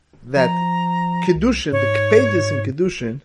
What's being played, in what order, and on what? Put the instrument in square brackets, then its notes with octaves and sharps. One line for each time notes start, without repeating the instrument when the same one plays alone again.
[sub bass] F3 [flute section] A#5
[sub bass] C2
[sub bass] G#2 [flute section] C#5